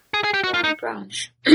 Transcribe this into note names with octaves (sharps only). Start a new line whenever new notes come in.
G#4
G#4
G4
F#4
F4
D#4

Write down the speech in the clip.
说完 brunch，